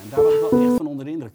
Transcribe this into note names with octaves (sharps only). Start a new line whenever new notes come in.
A4
B3